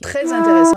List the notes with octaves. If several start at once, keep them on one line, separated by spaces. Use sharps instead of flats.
E4